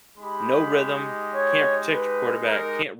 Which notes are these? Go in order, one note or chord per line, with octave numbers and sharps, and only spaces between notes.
G#3 D#4 G4 B5
C#5
B4
G#3 D#4 G4 A#4